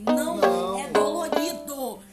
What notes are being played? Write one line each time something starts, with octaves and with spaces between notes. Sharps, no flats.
B3 D#4
G3 A#3 C#5
G#3 D4 E4
D4 E4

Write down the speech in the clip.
Não, Não. é dolorido.